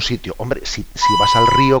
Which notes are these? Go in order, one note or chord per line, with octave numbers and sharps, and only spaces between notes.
B5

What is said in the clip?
sitio. Hombre, si, si, vas al río